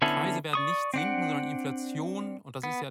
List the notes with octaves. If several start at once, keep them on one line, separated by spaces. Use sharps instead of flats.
D3 B3 C#4 E4 A4
D5 C#6 D#6
C4 D4 F#5
B3